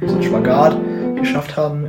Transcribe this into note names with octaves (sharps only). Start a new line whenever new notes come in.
F3
G3
F3
G3
A3
B3
B3
C4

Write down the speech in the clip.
so einen Spagat geschafft haben.